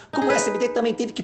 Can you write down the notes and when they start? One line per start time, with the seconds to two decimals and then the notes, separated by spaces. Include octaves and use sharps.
0.13 D#4
0.22 G#4
0.30 B4